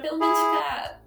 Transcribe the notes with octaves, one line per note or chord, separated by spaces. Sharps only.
E4 G#4